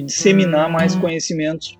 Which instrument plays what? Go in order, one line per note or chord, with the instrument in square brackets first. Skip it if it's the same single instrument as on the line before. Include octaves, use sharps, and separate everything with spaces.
[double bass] E3
[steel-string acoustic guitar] F#3